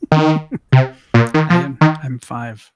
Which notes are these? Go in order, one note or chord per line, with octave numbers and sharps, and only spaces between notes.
D#3
C3
A#2
D#3
F3
D#3